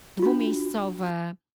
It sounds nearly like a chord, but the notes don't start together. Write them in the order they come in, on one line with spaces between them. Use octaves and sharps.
F4 F#4 D4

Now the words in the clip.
dwumiejscowe,